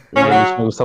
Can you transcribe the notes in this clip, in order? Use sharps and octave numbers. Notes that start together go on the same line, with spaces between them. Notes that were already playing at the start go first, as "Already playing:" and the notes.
C#4
C#3
F#3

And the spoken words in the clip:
Billie Eilish me gusta